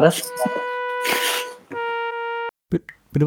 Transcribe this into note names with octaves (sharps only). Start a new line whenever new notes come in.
B4
A#4
A#4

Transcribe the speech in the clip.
das? Bitte